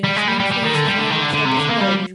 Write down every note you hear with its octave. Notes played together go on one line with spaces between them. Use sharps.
G3
G#3
G3
G3
G3
D#3
D3
G3
D3
D#3
D3
D3
C3
D3
A#3
G3